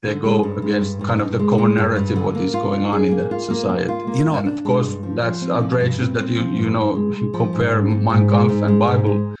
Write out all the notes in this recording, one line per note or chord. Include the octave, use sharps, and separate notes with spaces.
D3
G#3
G2
G#3
G2
G2
G2
G#3
G#3
G2
G2
D3
A#3
F4
D4
G#4
A#3
F4
A#3
A#3
F4
A#3
D4
D4
G#3
G2
F3
F3
C4
F3
G2
C4
C4
F3
G2
G2
G#3
G#3
F3
G#2
G#2
G#2
G#2
G#3
G#2
G#3
G#2
G#3